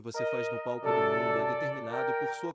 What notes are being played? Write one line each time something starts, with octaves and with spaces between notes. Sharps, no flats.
A#4 D#5
F#2 C3 A4 D5
A#4 G5